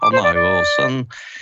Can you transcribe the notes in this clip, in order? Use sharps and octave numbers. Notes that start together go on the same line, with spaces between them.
D6
C5
D5
D5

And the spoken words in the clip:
Han er jo også en